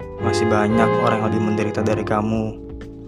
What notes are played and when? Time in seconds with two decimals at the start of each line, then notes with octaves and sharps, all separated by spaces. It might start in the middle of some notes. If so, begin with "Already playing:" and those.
0.20 G2 G3 F4 G#4
0.72 A#2 F3 G#3 G#4 C5
1.23 G2 F3 G#3 F4 G#4
1.75 G2 D#3 G3 F4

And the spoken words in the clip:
masih banyak orang yang lebih menderita dari kamu.